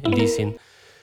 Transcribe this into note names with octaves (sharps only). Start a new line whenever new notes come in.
E4
B3
A#4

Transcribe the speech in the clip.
In die zin